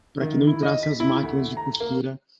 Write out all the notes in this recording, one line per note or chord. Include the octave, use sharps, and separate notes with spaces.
D#3
E4
D#5
B6
E4
D2
A#5
A#3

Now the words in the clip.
para que não entrassem as máquinas de costura,